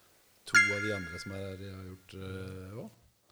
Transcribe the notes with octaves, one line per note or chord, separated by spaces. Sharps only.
F6 G#6 C7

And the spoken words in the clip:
to av de andre som er her, har gjort òg.